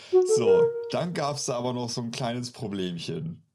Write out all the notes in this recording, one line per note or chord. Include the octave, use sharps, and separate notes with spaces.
F#4
A4
A#4